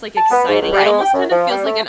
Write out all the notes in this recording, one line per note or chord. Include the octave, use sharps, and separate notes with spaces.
A5
B3
G#2
C#2
G3
G#3
G5
F#2
F3
G3
A3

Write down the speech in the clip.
like exciting. Right. It almost kind of feels like an